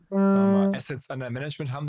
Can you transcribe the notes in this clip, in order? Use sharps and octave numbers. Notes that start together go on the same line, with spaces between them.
G3